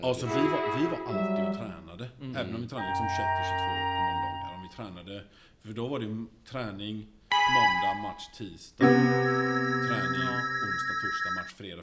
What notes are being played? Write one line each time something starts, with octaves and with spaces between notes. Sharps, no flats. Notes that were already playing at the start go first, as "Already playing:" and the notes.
E4 F#4 G#4
F#3 G3 E5
F#2 G5 A#5
G#5 B5
G#5
C3 B3 E6 G#6 A#6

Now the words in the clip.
Alltså vi var, vi var alltid och tränade. Även om vi tränade liksom 21-22 på måndagar. Om vi tränade, för då var det träning måndag, match tisdag. Träning Ja. onsdag, torsdag, match fredag.